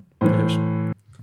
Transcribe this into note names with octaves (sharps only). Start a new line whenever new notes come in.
A2 E3 C5